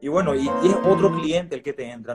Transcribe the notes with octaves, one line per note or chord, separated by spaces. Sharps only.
E2 A3
A#3 C4 D#4 B4 C#5 F5 C6
E3